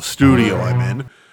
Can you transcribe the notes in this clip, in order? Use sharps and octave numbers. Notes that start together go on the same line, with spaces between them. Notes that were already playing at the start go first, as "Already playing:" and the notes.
F#2
F#3
A#3
G#2
B2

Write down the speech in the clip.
studio I'm in,